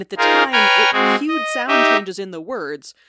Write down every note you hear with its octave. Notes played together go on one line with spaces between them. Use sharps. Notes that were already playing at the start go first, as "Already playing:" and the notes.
D#4 F4 G#4 A#4 C5
B4 C#5 G5 G#5 A#5 F6
G#3 C4 F#4 G#4
D#5
D#4 G4 D#5 E5